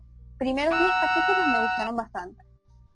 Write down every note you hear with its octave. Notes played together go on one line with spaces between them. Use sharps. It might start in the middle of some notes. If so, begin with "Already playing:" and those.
F#5 A#5 E6 F#6